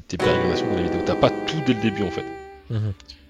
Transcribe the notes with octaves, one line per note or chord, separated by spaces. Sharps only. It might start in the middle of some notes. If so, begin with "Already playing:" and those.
G#2 B2 E3 F#3 E4 F#4 G4 B4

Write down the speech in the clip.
de tes pérégrinations dans les vidéos. T'as pas tout dès le début en fait, Mhm.